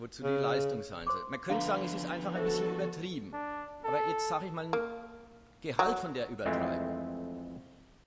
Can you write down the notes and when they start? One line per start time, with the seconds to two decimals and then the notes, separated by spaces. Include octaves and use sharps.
0.24 C#3
1.07 C5 C6 D6
1.50 D3 F3 B3 B4 F5 A#5
2.35 F#4 A4 C5 E5
3.33 D4
3.85 A4
4.73 A#3
5.79 F#3
6.46 F2 E3 G#3 A3 C4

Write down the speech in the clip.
wozu die Leistung sein soll. Man könnte sagen, es ist einfach ein bisschen übertrieben. Aber jetzt sage ich mal ein Gehalt von der Übertreibung.